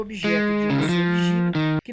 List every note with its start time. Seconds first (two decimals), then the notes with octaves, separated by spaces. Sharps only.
0.24 G#3
0.70 C#3
0.79 D#3
0.89 F3
1.55 D#3